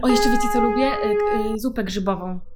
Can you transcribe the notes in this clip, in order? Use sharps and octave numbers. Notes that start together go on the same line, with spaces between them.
G#4